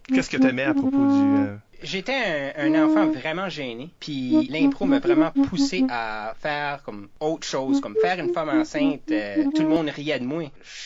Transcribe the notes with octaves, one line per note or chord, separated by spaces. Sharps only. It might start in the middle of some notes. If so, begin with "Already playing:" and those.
C4
C4
D#4
C#4
C4
C#4
D#4
D#4
C#4
C4
C#4
F4
D#4
C#4
C#4
C4
C#4
A4
F4
D#4
D#4
C#4
D#4
D#4
C#4
D#4